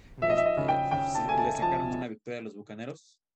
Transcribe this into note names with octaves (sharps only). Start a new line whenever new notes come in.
F3 E5
D#5
E5
D#5
C#3
G5
C#3 G5
A5
A3 G#5
A5
F3 A5